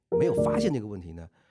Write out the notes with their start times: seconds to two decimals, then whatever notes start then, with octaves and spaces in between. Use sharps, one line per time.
0.12 F3 A#4
0.37 D2 D5